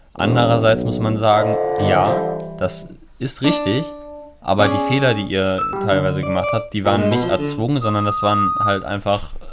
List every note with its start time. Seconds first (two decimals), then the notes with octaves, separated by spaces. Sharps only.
0.17 E1
0.65 B1
1.33 F2 D3 D#4 E4
1.78 G1 D#3 D4
2.05 E3 G3 C5
3.44 D4
4.59 C#4 G#4 D5
5.58 E6
5.73 G3
5.92 D3
6.23 D5
6.44 D5
6.85 A#2
6.98 G#3
7.11 B2
7.22 F3
7.38 D3
7.81 D#6